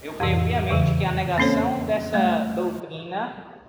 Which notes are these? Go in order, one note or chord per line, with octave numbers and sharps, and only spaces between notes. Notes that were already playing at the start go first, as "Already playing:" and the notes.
F2 A2 C3 E3
E2 C#3 E3
A#3 C4 C#4 A4 C5 C#5
G3 A3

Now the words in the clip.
eu creio piamente que a negação dessa doutrina